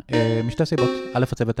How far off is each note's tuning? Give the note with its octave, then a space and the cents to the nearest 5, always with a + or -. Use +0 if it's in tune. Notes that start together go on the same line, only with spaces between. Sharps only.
D#4 +0 D5 +0
C4 +0 F#4 +0 C5 +0